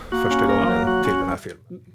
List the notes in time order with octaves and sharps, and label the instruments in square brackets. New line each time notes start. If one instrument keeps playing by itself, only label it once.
[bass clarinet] A#3 [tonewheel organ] F#4
[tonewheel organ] C#4
A#4
F#3
F#4
C#4